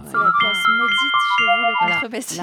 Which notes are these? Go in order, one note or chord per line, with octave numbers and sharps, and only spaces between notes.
D6 F6
E6
D6
C7 G7
E6 F6
D6
C7 G7
C6
C6 D6
B5
F6 C7 F7
F5
F5 D6
B5
A5
F6 C7 F7